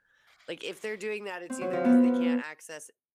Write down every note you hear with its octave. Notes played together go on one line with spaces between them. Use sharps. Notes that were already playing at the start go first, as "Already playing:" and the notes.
C4
F#3
F3
B3